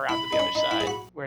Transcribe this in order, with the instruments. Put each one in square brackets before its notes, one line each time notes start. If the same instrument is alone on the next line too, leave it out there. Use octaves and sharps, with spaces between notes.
[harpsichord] E4 [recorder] B5
[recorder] B5
[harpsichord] D#4
C#4
D#4
E4
G#4
F#4